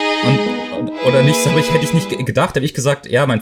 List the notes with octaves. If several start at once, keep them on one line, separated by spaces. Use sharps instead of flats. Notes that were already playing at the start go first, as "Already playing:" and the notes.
Already playing: D#4 G#4 D#5
G#3
G#3
B3
B3
D#4
E4 G#4 B4
A#3
A#3
A#3
G3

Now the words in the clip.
Und, und oder nicht, das habe ich, hätte ich nicht ge- gedacht, habe ich gesagt, ja, mein